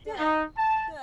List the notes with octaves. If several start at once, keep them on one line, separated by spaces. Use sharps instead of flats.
D#4
A5